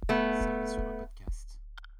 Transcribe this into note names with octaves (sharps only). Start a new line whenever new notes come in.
A3 B3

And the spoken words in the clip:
servie sur un podcast.